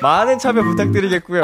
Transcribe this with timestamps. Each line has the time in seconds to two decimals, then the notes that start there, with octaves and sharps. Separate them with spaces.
0.02 E6
0.16 G#5 A#5 B5 E6
0.45 A3 D#4
0.61 A2 F3 E4 C6 D6 A#6
0.77 G#2 A#3 C#4 G4